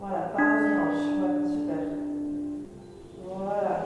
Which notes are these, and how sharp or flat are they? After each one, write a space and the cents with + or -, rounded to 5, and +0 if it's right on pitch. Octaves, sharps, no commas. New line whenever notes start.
D4 +0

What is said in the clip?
Voilà, par les hanches. Voilà, super. Voilà,